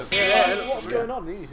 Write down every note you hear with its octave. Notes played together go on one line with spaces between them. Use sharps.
B3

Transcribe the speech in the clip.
looks- Yeah, Like, it what's really- going on in these?